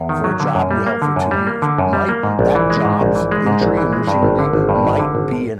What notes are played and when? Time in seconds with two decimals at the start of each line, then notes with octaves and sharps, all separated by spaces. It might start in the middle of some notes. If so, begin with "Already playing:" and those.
Already playing: E2
0.09 D#3
0.24 F#3
0.40 D3
0.55 F#2
0.71 G3
0.86 A#3
1.02 D3
1.16 F#2
1.31 G3
1.47 A#3
1.62 D3
1.78 F#2
1.93 G3
2.09 A#3
2.23 G#2
2.39 A#1
2.55 E3
2.70 G#3
2.85 G#2
3.01 A#1
3.15 E3
3.31 G#3
3.46 G#2
3.61 A#1
3.77 E3
3.92 G#3
4.07 G2
4.23 G#1
4.39 D3
4.53 G#1
4.69 G2
4.85 G#1
4.99 D3
5.15 G#1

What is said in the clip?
for a job you held for two years might that job's entry in your CMD might be an